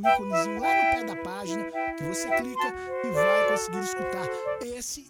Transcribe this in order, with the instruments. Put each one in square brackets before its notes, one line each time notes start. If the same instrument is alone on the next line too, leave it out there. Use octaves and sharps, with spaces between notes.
[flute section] B4 E5 G5
E4 E5
F#5
E4 E5 G5
B4
B4
E4
E4 E5 G5
B4
F#4 E5 G5
F#4 A5 C6
C5
A4 D5
F#4
F#4
C5
A4
D5